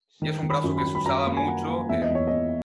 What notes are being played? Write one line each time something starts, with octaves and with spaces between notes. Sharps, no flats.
D#3
D#3
B5
F#2
B5
F#2
B5
F#2 A#5
A#3
G#5
F#2 F#5
A#3
E2 E5
D#5
E2 C#5
E2 D#5